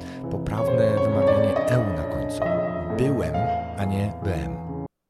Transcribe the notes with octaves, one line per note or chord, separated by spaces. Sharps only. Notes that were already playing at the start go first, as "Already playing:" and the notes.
Already playing: F1
E3
C#5
C#3 C5
C#5
F2
C#5
D5
A#1 D#5
A#1
D#5
F3 E5
A2
E2 F5
E2
E3
C#3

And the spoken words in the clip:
poprawne wymawianie eu na końcu. Byłem, a nie byłem.